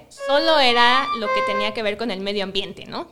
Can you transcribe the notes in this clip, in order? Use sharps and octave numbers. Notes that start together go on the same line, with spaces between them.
C#5
D6
C5